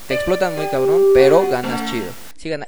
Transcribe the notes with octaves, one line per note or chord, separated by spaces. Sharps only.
D5
G4
B3 F#4
A3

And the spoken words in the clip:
Te explotan muy cabrón, pero ganas chido. Sí, gana.